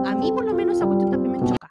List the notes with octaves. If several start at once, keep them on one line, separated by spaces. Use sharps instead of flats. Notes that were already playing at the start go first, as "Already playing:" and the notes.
Already playing: G3 C4
A4
F4
G3
C4
B2